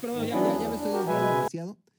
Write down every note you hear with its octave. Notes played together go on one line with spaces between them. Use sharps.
G#2 D#3
E3 F#3 B3 C#4 D4 E4
E2
D4
F#4 G4 A#4
B2 G#3 B4 E5 G#5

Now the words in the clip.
Pero bueno, ya, ya, ya me estoy desviando demasiado.